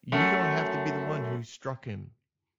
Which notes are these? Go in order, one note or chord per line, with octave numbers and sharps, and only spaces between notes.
F#2 A3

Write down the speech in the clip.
You don't have to be the one who struck him.